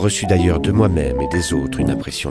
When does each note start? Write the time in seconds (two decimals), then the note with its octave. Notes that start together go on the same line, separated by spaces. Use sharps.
0.24 F#5
0.39 E4
0.50 C#2
0.64 E1
0.76 C2
0.92 A#2
1.05 B4
1.18 A5
1.34 A6
1.50 C3
1.79 A1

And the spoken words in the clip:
reçu d'ailleurs de moi-même et des autres une impression